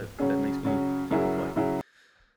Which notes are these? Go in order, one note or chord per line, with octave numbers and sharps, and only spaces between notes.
C#3 F#3 C#4 G#4
C#3 F#3 C#4 G#4
F#2 C#3 F#3 E4 G#4
C#3 F#3 E4 G#4